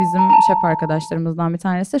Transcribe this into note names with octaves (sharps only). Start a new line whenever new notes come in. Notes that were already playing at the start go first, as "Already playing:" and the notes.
Already playing: A5
A#5
A#5
A5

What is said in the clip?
Bizim şef arkadaşlarımızdan bir tanesi.